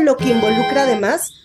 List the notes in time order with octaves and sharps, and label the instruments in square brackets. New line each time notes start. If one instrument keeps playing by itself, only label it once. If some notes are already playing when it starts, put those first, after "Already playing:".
[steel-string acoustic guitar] E3 G#3 [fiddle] G5 C6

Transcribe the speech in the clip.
lo que involucra además